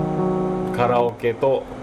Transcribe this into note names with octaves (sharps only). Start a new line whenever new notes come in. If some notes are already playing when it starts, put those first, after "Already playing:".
Already playing: D#3 F#3
F#3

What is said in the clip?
カラオケと